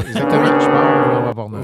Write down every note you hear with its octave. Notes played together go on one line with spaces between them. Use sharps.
D#2 C#3 B3 D4